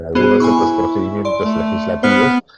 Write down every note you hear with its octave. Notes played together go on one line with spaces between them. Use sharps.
B2 B3 G#4 C5
E4 G#5 B5 C#6
D5 C6
A3
B3 C5 F6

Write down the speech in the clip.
algunos de los procedimientos legislativos